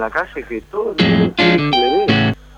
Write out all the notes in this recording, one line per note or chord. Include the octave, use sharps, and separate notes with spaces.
F2 A2 F#3 G#3
F3 G#3 C#4 D4 F4
D3
G5
A2 C#3 E3 C#4 F#4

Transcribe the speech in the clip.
la calle que todo el mundo quiere que le dé